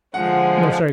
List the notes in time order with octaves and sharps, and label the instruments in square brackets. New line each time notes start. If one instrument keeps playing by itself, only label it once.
[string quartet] D3 F3 G#3 [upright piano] F#5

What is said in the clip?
No, sorry.